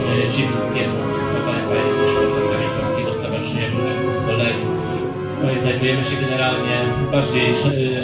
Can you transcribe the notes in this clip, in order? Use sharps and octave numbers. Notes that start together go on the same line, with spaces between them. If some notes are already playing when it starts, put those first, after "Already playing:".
Already playing: C4 E4 G#4 C#5
D#3 G#3 C4 D#4
E3 G#3 C#4 E4
F#3 C4 E4 G#4 C#5
C#4 E4 C5
A3 D#4 A4
F#3 C4 F#4 C#5
E3 C4 F#4 A4
F#3 C#4 F#4 C5
F#3 C#4 F#4 C#5
A3 D#4 F#4 C#5
F#3 A3 D#4 A4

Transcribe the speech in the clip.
e, Zielińskiemu. Obaj dwaj jesteśmy członkami Polskiego Stowarzyszenia Miłośników Kolei. No i zajmujemy się generalnie bardziej,